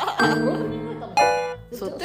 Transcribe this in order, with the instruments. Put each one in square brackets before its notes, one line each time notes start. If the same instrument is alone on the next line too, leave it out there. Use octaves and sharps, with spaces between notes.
[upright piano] D#3 A3 A#3 [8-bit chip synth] G6
[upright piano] B4 D5 F5 [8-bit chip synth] G#5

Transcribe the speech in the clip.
56人増えたのか。ほ